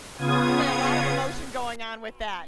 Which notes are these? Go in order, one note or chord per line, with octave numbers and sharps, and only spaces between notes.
C#3 B3 F4 D#6 G#6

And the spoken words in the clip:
There's a lot of emotion going on with that.